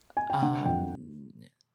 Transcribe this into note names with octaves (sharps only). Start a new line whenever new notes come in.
G#5
G5
D3 F#5
F2 G5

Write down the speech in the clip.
Um,